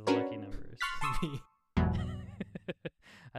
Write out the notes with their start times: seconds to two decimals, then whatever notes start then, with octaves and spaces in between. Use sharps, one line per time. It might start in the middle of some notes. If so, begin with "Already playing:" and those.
0.07 C#4 D4 F#4 A#4 B4 C#5
0.81 C6 C#6 F6 F#6 A6 B6
1.01 A5 C6 C#6 D#6 E6
1.77 G1 E2 G#2 B2 F#3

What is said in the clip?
the lucky numbers. I